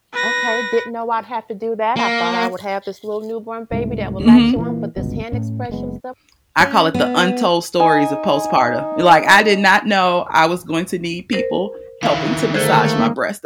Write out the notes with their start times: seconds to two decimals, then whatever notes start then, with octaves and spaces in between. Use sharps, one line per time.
0.13 B4 A#6
1.96 A#3
3.72 C2 G#2 A3
4.20 D#2 D3
4.56 A#2 E3 A#3
4.96 G1 C#2 B2
5.32 A2 C#4
5.70 F#1 G#3 B3
6.60 C#4
6.94 B3
7.80 D#4 G#5
11.33 A#4 C5
12.03 D#3 E4 F5
12.54 D3 D#3 A3 A#3 G#4 C5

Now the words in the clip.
Okay, didn't know I'd have to do that. I thought I would have this little newborn baby that would mm-hmm. latch on, but this hand expression stuff. I call it the untold stories of postpartum. Like I did not know I was going to need people helping to massage my breast.